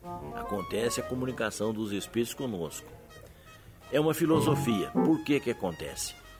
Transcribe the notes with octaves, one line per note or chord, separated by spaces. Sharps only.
F3
D2
A#3
C5
C#6
G#3
C#5
D#5
D3
D3
D2 A#2 G3 A4 C5 B5
F#2 C#3 E4 G#5
F5 D6
F3 F#3 B3 C4 G4 A4